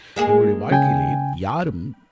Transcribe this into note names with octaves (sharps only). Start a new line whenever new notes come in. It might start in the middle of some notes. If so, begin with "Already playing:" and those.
G#3 A#3 G#4
C#3 G5 G#5